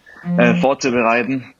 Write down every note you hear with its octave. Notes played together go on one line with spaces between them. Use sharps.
F3